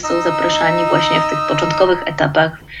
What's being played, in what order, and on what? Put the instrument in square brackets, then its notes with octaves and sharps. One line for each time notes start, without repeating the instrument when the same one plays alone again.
[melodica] D#4 D#5 E6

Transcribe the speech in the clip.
są zapraszani właśnie w tych początkowych etapach